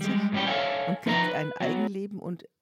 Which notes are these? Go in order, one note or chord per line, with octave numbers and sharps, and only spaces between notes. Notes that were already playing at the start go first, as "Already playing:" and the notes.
G3 G#3
A2 E3 G3 C#4 G4
A4 C#5 E5 F5 G#5
F3 D#4 B4 E5 F5 A#5
B4
F#3 B3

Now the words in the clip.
sich und kriegt ein Eigenleben und